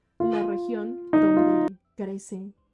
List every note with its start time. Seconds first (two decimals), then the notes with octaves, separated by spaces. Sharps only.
0.20 F4
1.13 D#4
1.37 F4